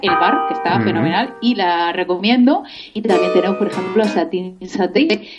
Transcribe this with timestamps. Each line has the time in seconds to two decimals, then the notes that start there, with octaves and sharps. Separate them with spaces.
0.07 G4 A#4 G5 B5 D#6
3.09 F#4 A4 B4 D5 D#5
3.72 A2 F#3 G3 A#3
4.04 C#4 D#4 F4 B4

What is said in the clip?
El Bar, que está fenomenal y la recomiendo. Y también tenemos, por ejemplo, a Satin Saté,